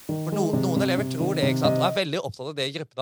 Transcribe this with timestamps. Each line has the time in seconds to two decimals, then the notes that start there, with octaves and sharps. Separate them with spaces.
0.09 D#3
0.32 G#3
0.53 C3
0.76 C3
0.98 C3
1.20 D#3
1.42 C3
1.64 C3 D#5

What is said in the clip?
For no, noen elever tror det, ikke sant? og er veldig opptatt av det i gruppen.